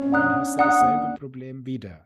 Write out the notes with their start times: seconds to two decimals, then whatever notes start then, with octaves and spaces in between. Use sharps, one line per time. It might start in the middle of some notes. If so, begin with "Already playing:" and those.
Already playing: C4 C#4
0.12 D4 D5 F#5 A#5 D#6 F#6
0.58 D4 D5 F#5 A#5 D#6 F#6
0.81 A#3